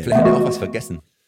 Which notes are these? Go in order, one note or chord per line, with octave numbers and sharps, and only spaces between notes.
E3 G#3 A3 B3 F#4